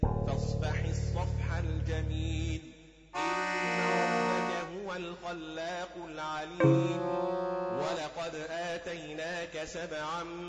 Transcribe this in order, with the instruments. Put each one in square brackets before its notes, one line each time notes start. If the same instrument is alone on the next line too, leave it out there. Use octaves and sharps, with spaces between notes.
[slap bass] D1 F#2
[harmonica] D4 D#4 F#4
[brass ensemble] F3 A#3
[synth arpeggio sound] C#3 C5 [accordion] F3 F#3 [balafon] E4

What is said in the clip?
فاصفح الصفح الجميل. إن ربك هو الخلاق العليم. ولقد آتيناك سبعا